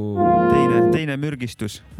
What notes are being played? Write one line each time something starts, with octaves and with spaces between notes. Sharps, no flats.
G#2 F3 A#3 F4